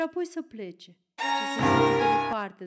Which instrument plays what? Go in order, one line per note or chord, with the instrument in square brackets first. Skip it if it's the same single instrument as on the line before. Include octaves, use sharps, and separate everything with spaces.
[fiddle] C#4 A#5
[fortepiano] C2 G2 [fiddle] A#4
[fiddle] G#5